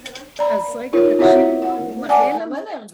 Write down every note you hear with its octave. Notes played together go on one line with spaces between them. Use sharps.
D5 A#5 B5
D#4 F4 A#4 C#5
C4 E4 F#4 C#5 E5 F#5
F#5
D5 F#5 G#5 A5 D6